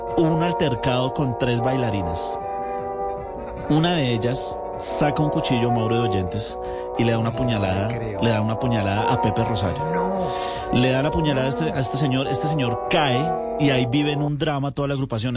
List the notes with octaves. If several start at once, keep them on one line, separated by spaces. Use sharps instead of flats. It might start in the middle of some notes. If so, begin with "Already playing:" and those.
Already playing: A#2 F#3 A#3 A#4
A#1 A#2 G3 A#3
F#2 D3 A#3 G4
G4
E2 B2 G3 B3
D2 D3 F#3 B3
G2 D3 F#3 A#3 F#4
F#2 C#3 F#3 B3 E4
E4
F#2 D3 A#3 F#4
B1 B2 F#3 B3 F#4
G4
B1 B2 G3 A#3 E4
G2 E3 B3 D4
C#4
A#2 F#3 B3 A#4
A#4
G2 F#3 A#3 A#4
F#4
G2 D3 F#3 B3 F#4
A#4
C#2 B2 A#3 A#4
F#4
E2 B2 G3 B3 G4
F#4
F#2 E3 A#3 F#4
G4
B1 A#2 G3 A#3